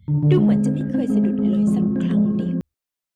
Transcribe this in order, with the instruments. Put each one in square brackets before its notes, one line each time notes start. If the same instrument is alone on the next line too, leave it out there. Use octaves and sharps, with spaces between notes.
[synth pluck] D3
D3
G#3
C4
C4
C4
C4
G#3
C4
G#3
G#3
F3
F3
C4
G#3
F3
C4